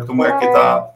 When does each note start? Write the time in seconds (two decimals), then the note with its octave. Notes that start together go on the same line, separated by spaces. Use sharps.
0.18 D#3
0.30 C#4
0.42 B3